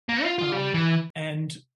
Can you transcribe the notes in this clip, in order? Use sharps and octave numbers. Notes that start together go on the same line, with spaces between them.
A#3
F4
F4
G3
E3